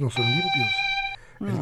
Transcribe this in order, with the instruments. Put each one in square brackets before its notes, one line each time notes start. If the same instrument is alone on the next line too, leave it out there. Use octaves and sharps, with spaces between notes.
[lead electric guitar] G5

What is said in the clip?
no son limpios. El